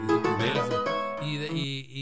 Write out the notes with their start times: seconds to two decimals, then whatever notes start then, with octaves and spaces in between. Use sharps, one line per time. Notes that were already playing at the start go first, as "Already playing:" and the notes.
Already playing: A2
0.09 E4 G#4
0.24 G#3 F#4 A4
0.39 A4 C#5
0.55 B3 B4 D#5
0.71 B4 D#5
0.86 G#2 C#5 E5
1.17 G#2
1.49 E3